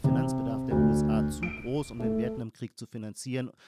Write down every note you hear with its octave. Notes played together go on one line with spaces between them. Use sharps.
C3
D2
D7
A3